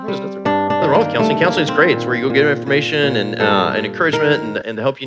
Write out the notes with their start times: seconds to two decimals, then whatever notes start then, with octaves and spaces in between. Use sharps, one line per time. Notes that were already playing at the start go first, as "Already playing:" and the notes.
Already playing: C4
0.08 G3
0.45 G2 D4
0.70 D4
0.82 D#3
0.95 A#3
1.19 G2 A3
1.44 A#3
1.56 D#3
1.68 C4
1.93 A#2
2.30 A#2
2.67 A#2
3.03 A#2
3.40 G2 A4
3.76 G2
4.13 D#3 A#4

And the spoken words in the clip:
There's nothing, nothing wrong with counseling. Counseling is great. It's where you go get information and, uh, and encouragement and, and the help you